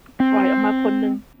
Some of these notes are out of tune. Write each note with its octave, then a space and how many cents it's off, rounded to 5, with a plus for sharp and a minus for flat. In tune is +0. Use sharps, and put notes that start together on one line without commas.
C4 +5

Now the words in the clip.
ปล่อยออกมาคนหนึ่ง